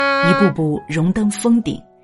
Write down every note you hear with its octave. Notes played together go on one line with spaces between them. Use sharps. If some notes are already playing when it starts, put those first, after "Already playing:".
Already playing: C#4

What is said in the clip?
一步步荣登峰顶，